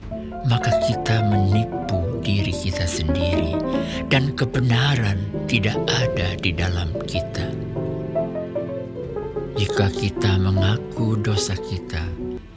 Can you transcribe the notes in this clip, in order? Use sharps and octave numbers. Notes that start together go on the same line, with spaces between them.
A2 F#3 E5
F5
A2 F#3 F#5
F5
E5
E5
F2 D3 F3 F#5
F5
F5
F2 D3 F3 F#5
F5
E2 C3 E3 G3 F#5
F5
E5
B4
E2 C3 E3 G3 A#4
E4
D#4
B2 G3 D4
D4
B2 G3
C#4
D4
A2 E3 G3 D#4
D#4
C4
A2 E3 G3 C#4
C4
E2 B2 F#3 F#4
G4
G4
E2 B2 F#3 G#4
A4
G#2 D#3 G3
G#2 D#3 G3
F2 C#3 E3 G3 A4
A#4
C5
F2 C#3 E3 G3
F2 C#3 E3 G3
F2 C#3 E3 G3 D5
E5
F2 C3 D#3 F#3
F2 C3 D#3 F#3
F2 C3 F3 E5
D#5
F2 C3 F3 D5
C#5
C5
F2 C#3 F#3 B4
A#4
G#4
A4
F2 C#3 F#3 G#4
G#4
G#4
B2 F#3 G4
G4
B2 F#3 F4
G2 D3 F#3 E4
G2 D3 F#3 D#4
F4
G4
B2 F#3 G#4
A4
B2 F#3
B2 F#3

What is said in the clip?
maka kita menipu diri kita sendiri, dan kebenaran tidak ada di dalam kita. Jika kita mengaku dosa kita,